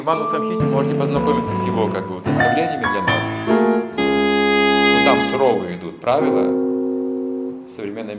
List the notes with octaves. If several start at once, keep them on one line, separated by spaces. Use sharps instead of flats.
A3 D6
D3 F3 C4
D2 F3 A#3 B4
G#2 F#3
F2 A2 D3
D#5 F5 F#5 A6
B5 C#6 G#6
A1 A2 A6 D7 G7
A3 A#3 F4 F#4 G#4 A#4
C#2 G#4
C4 F#4 A#4